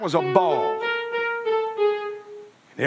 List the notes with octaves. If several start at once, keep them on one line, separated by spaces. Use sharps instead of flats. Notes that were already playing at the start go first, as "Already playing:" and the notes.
F#4
A4
A#4
A#4
A4
G#4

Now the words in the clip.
was a ball. And